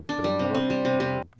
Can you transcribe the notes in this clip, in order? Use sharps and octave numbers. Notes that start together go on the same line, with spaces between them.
D4
G3
C3
C4
G3
C3
C3